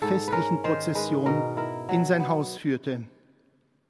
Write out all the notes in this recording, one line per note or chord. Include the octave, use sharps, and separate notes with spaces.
G#2 A4
C#4 A#4 B4
D#3 C5
G#3 B4
B2 A#4
E4 A#4
F#3
B3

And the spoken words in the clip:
festlichen Prozession in sein Haus führte.